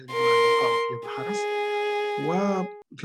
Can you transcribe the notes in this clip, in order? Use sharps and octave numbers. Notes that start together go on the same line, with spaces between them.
A#4 C6
G#4